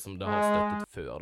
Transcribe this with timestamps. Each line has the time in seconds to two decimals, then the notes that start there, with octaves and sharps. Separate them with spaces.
0.25 G#3